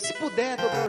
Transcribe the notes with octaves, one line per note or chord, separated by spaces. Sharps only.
E5
B4
F3 G5
C#3 B3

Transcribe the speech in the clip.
Se puder dobrar o